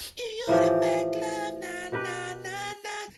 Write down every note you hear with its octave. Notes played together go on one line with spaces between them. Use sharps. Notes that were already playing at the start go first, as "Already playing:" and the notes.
A2 E3 F3 G4
B2 G4 A#4 B4